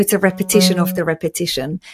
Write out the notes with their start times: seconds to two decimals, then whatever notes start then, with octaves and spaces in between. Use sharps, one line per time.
0.23 F#3
0.52 F#3